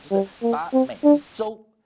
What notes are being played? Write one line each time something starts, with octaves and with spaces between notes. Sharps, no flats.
G3
A#3
C4
D4